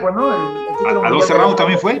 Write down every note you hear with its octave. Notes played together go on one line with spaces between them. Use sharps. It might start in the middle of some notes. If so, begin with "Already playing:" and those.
G#4 C#6
G#5
A#4 A#5
B5
C#6
A#4 B5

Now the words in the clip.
pues, ¿no? El, título a, 12 rounds también fue,